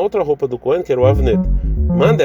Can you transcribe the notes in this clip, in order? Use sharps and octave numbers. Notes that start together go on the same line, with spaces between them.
G#2
C2
F#3
F#1
G#1
D2
F3
D#3